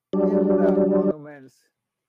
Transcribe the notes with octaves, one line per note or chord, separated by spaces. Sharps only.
F#3 G3 D4